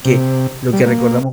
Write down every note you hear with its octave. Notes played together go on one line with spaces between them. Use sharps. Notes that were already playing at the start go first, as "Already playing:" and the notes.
C3
G3
A#3